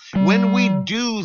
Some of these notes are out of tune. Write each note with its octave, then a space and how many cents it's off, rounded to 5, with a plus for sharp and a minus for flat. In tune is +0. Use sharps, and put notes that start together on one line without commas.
G3 -30